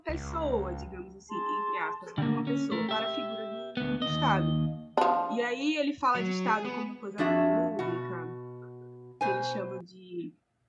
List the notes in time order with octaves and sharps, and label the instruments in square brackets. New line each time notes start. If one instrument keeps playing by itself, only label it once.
[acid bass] C#2
[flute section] G#4 A5 C6
[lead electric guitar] D3 A#3
C#4
A3 A#4
G4 E5
D2 B3
D#2 D#5
[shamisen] F3 D4
[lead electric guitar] F#3
G#4
B3
[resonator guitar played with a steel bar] F2 F3 D4 F#4 G#4 E5
B2 F#4
B2 C5 G#5